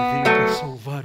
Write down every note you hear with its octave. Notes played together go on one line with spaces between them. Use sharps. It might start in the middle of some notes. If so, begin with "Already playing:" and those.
Already playing: B3
F#3 A3